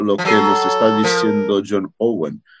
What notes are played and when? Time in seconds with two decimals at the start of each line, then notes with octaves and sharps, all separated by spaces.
0.18 F3
0.25 F#3 A4
1.04 F3 A#4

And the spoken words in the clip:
Lo que nos está diciendo John Owen